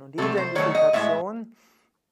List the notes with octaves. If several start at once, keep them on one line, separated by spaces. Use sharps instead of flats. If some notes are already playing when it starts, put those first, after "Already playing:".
C3 F#3 A3 A4
C5
D#3 F#3 A3 C#5
D#5
A2 G#3 E5